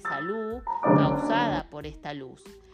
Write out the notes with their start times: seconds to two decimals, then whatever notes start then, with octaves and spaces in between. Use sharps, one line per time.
0.05 E6 A6
0.67 A#5
0.83 F#1 D3 C#4 D5 D6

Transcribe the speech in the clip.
salud causada por esta luz.